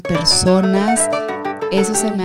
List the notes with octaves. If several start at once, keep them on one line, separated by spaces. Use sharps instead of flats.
C#5
G2 D5
F#3 D5
F#3 C#5
A3
D5
A3
F#5
G2 E5
A3 D5
G2 F#4
G2 G4
G2 A4
F#3 A4
F#3 G4